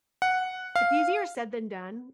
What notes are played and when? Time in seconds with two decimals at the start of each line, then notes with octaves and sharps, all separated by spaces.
0.22 F#5
0.76 F5